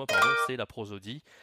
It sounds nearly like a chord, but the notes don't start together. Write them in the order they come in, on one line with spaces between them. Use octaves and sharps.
D#5 A#4 G5 D6